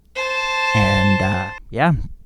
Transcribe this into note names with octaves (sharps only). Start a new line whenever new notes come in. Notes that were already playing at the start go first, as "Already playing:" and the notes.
C5 A5